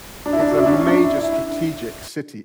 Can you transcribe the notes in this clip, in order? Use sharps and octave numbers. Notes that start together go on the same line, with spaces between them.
D4
E4
D4
F#4
E4
D4
C#4
D4
E4
E4